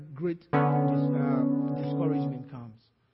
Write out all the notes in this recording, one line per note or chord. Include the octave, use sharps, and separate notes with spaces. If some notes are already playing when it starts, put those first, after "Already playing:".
D3 B3 C#4